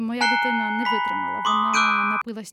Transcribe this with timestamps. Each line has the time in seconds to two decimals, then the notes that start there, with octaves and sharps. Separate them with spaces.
0.21 G#5 A#5 F#6 C7 C#7 G7
0.85 B5 B6
1.45 C6 D6 D#6
1.74 D6 E6 F#6 G6 D7 D#7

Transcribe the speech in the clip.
моя дитина не витримала, вона напилась